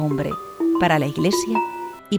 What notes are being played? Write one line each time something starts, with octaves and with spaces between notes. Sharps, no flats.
G4
D#6
E4
C6
F#4
F4
A#5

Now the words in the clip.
hombre, para la Iglesia y